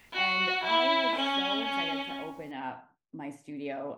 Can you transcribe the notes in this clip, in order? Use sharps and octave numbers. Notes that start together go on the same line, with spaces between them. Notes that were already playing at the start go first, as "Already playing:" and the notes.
F#4
E4
C#4
C#4